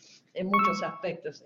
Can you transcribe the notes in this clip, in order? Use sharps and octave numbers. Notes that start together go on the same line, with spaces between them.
C#6
E6
C#6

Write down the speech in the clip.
en muchos aspectos.